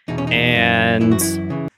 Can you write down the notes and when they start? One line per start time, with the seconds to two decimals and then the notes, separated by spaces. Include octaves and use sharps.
0.08 E2 B2 D#4
0.18 C#4
0.27 D#4
0.55 F#2 E3
1.01 F#2 E3 E4
1.11 F#4
1.21 E4
1.50 C#3 E3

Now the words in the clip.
And